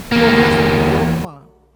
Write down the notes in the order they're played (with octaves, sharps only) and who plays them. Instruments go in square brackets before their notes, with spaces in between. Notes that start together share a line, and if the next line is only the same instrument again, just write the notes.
[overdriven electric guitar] E2 A#3